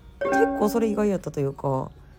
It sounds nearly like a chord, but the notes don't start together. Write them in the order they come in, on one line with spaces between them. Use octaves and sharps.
C#5 G4 B4 C#4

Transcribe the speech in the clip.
う。結構それ意外やったというか。